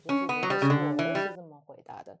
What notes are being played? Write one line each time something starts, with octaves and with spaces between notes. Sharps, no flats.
C#4
B3
F#3
G3
C#3
D3
E3
G3